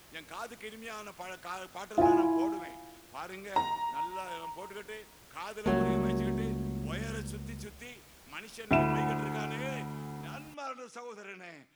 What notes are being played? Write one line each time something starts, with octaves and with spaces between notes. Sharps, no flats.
E4 F4 G#5
A#5
C#2 F#3 G3 A3 A#3
D2 E4 E7